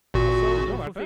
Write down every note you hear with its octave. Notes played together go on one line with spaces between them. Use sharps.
G#1 A#2 F#4